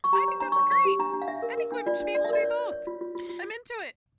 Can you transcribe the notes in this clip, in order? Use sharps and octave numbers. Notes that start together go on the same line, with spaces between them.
C#6
G4 A#5
C#5
D4 A#5
C#5 C#6
C#5 C#6
G4
D4 A#5
D4
F5
D4 E5
A#4
A#4
D4
F4 D5
D4
D4 D5
E5
A#4 D5
C#5
C#5
C#5
F4
F4
F4
F4